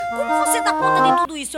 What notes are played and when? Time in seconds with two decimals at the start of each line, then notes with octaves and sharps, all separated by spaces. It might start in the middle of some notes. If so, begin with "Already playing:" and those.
Already playing: F5
0.11 A#3
0.29 D#4
0.46 D#4
0.64 D#4
0.81 D#3 C5
0.99 C4
1.08 F4